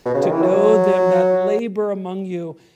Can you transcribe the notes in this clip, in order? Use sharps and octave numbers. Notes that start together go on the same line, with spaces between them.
B2
C#3
D#3
E3
F#3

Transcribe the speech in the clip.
to know them that labor among you